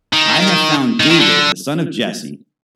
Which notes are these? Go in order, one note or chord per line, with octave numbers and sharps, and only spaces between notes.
D#3
D#3
D#3
D3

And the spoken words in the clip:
I have found David, the son of Jesse,